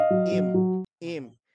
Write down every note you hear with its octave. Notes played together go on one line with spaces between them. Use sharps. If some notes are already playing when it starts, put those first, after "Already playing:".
Already playing: D#5 F5
F#3
F#3
F#3